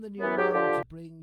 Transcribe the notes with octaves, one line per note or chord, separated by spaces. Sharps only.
F#2 E3 B3
G#2 F#3 G4
D3 F3 G4